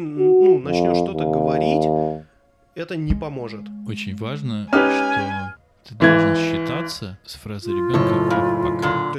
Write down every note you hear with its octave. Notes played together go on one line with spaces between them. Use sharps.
F#4
F2
D#2
G#3
C#4 D#4 G4 B4 G#5 F6
G#1 E3 G#6
F4
F#1 A2 A4 C#5
C#3
A#2 D3